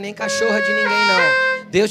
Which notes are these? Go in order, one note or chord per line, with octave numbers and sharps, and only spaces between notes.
C#5
A#4
C5